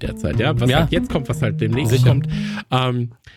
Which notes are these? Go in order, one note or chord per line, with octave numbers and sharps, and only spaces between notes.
A3
A#2
F#3
A1
B3
A#3
D#3
D#2
B2
D#3
G#3